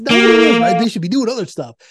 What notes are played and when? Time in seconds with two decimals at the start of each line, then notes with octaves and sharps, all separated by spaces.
0.10 A#3
0.25 A4
0.60 F5